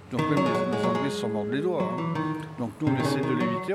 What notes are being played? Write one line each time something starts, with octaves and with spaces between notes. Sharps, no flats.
D#3
F#3
G#3
F#3
G#3
F#3
G#3
F#3
E3
D#3
C3
D#3
C#3
D#3
F#3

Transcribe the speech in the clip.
Donc même les, Anglais s'en mordent les doigts. hein. Donc nous, on essaie de l'éviter.